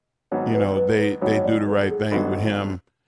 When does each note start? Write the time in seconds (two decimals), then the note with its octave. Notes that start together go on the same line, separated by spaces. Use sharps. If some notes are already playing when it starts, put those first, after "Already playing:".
0.31 G#1 G#2 F#3 B3 C#5
0.54 B4
0.77 B4
0.99 B4
1.21 G#1 G#2 F#3 B3 C#5
1.35 C#5
1.45 D5
1.67 B4
1.82 A4
1.90 G#4
2.12 G#1 G#2 F#3 B3 A4